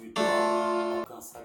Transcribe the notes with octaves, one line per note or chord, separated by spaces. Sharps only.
A3 D4 F4 G4